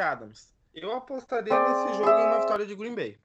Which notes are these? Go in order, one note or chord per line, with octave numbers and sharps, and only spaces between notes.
C4 G#4 D5
G#4 E5